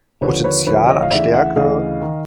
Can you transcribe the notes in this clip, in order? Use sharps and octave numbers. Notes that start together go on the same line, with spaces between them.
D#2 D3 F3 B4 C#5
B4 C#5
D#2 D3 F3 B4 C#5
C#5 D#5
F5
D2 C#3 E3 D5 E5
E5 F#5
D2 C#3 E3 D#5 F5
D#3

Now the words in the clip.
Potenzial an Stärke.